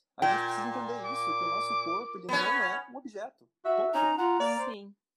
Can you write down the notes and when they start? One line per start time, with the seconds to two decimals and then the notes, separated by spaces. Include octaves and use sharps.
0.22 A#2 G5
1.05 D6
2.29 B3 C#4
3.65 F#4 E5
3.94 C#4 D#4 A#5
4.18 F4 F#5 A#5
4.40 A#3 D5
4.59 C5